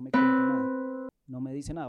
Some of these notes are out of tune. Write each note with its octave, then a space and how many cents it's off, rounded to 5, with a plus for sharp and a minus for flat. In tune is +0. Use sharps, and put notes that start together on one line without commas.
C4 +0 B4 +0